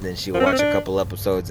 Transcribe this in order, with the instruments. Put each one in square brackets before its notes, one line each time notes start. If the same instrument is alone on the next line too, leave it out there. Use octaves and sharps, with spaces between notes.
[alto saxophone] F3
C4
C#4
C4
D4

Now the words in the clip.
then she'll watch a couple episodes